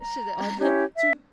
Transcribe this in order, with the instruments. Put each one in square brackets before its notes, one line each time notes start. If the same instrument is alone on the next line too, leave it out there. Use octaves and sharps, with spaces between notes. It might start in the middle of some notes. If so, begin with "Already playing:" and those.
Already playing: [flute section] A#5
C#4 E4 G4 C#5
E5